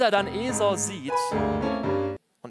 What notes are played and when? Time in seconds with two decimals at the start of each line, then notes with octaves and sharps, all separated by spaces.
0.17 F1
0.48 A1 G#2
1.08 B4 G#5 B5
1.31 F#1 D2 G2 G#3 A#3
1.60 A3 A#3 C4 C#4 E4 A4
1.83 G2 G3 A#3 C#4